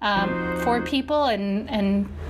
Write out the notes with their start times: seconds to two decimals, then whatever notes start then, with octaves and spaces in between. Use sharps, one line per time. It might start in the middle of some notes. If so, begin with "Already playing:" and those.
0.16 F2 F3 D#4 F#4 C5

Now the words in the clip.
um, for people and and